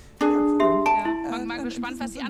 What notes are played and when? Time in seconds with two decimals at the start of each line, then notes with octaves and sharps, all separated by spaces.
0.21 D4 G#4
0.60 G4 E5 C6
0.86 A5 D7
1.05 E4